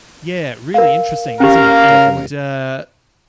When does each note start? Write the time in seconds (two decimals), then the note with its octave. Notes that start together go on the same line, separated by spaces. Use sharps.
0.74 A#4 F5
1.40 C#4 G4 A#4 F5